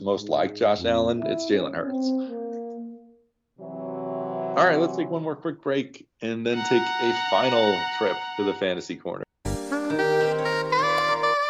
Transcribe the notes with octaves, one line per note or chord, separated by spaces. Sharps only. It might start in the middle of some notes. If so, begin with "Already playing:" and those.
G#2
F2
E4
C#4
C4
A#3
C3 E3 F#3
F#5 A#5
D#3
C4
C#5
F4
A#4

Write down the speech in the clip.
most like Josh Allen, it's Jalen Hurts. All right, let's take one more quick break and then take a final trip to the fantasy corner.